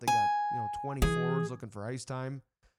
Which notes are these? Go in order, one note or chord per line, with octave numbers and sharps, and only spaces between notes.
G#5
E3 G#4